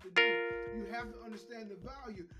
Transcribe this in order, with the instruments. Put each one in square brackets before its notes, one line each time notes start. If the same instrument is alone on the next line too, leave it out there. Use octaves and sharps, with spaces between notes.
[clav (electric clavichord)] F4 A#4